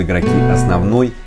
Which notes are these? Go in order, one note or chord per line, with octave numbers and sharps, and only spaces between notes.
B2 A3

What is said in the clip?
игроки основной,